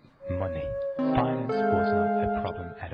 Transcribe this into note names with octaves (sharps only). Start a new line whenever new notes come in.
C#5
C3 D#3 C4
G#3 G#4 A4 E5 F5 G6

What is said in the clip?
money. Finance was not a problem at